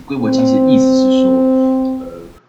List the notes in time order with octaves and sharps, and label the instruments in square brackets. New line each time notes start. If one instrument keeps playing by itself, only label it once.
[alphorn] C4